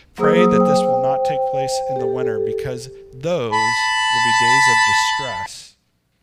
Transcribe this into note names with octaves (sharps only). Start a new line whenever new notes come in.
F#3 A#3 G#4 C5 D#6 E6
C5 G5
G4 A4
A5 B5